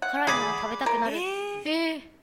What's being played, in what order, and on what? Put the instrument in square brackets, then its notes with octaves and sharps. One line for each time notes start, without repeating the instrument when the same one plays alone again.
[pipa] F#5
[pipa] G#4 [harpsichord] D5 B5
[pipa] A#4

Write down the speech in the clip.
辛いもの食べたくなるっえー、えー、